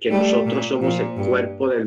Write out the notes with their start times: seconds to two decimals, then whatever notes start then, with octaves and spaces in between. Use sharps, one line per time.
0.11 G3 A3
0.46 A#2
0.81 A#2 F3
1.17 G2 G3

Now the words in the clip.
que nosotros somos el cuerpo del